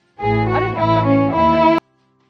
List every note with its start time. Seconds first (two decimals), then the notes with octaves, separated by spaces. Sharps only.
0.20 A1 A2 E3 G#4
0.49 F#4
0.77 A1 A2 E3 E4
1.06 C#4
1.34 D#2 D#3 E4